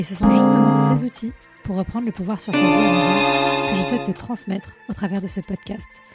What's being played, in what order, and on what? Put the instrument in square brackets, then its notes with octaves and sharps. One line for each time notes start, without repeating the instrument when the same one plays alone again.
[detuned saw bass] D3 [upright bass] G#3 [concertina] A#3 G#4 [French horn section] C4
[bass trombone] C#3 [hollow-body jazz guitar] D4 [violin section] F4 A5 D#6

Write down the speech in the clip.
Et ce sont justement ces outils pour reprendre le pouvoir sur ta vie amoureuse que je souhaite te transmettre au travers de ce podcast,